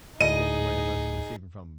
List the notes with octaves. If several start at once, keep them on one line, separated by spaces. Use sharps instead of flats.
D2 A2 D#4 G#4 D#5 D#7